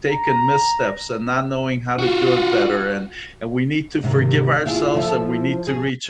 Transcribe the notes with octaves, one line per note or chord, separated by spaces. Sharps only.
A#5
F4 F#4
G#2 C3 D#3
E4 F4 G#4
F3 E4 A4
G#4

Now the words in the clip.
taken missteps and not knowing how to do it better. And and we need to forgive ourselves and we need to reach